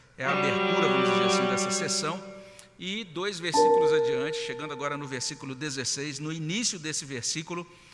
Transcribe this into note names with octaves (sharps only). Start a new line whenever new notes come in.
F#3 G3
A#4 A5